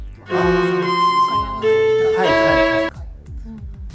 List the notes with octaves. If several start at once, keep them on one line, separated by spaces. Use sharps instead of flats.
F3 F#4
C6
A4
E4 C#5